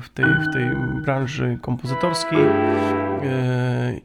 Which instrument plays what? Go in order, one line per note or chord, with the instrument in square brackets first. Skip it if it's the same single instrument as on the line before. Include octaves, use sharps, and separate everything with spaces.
[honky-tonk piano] D#3 F#6
[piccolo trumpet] E4 [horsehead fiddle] B4 B5
[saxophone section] G2 [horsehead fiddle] A3 G4 [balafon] F4 G#4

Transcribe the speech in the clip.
w, tej, w tej branży kompozytorskiej. E,